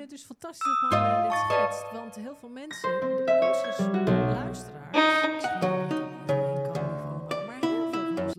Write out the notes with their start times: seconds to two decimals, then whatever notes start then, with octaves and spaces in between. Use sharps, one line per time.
0.61 D#6 E6
0.90 G#2 F4 D#5
1.30 A5 C#6 A6
1.50 B4 D5 D#5 A5
2.71 A#6
2.84 C5
3.02 C4
3.28 E5
3.42 C#5
3.64 G#6
3.79 G3
3.94 F#4
4.07 B1
4.94 D#4
5.44 F#5
5.62 F#3
5.91 D#4
6.29 C#3
6.75 D2
7.31 D5
7.63 E4
7.93 E4
8.17 F#2